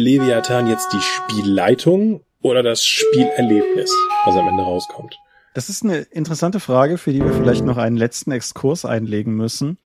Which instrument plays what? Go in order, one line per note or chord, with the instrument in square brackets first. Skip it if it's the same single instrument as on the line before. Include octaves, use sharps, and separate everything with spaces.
[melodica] F#4
[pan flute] A4
F#5
G#4
F#4
D#6
G#5
[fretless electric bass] E2 A2 [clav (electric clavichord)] C3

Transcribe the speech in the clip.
Leviathan jetzt die Spielleitung oder das Spielerlebnis, was am Ende rauskommt? Das ist eine interessante Frage, für die wir vielleicht noch einen letzten Exkurs einlegen müssen.